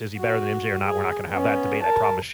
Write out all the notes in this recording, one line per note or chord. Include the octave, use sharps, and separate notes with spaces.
F#4
G#4
B3 C#4
A#4 A5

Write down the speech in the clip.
is he better than MJ or not? We're not going to have that debate. I promise